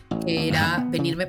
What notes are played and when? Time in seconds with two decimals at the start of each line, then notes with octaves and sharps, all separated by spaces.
0.11 A1
0.39 D#2
0.78 B3
0.98 C#3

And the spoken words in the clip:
que era venirme